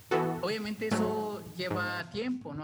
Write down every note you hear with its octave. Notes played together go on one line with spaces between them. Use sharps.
E3 B3 F#4 A4
G#2 F#3 A3
G#2